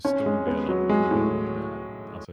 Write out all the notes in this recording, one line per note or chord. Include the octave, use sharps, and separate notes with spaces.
C#4
G#3
B3
F#3
G#3
A2